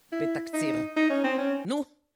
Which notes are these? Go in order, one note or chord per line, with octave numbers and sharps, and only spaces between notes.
E4
D#4
D#4
C#4
C4
C#4